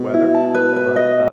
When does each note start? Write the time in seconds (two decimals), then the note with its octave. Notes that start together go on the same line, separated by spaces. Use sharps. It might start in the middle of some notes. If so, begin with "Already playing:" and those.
Already playing: B2
0.14 E4
0.34 A5
0.54 B4
0.76 B4
0.96 D#5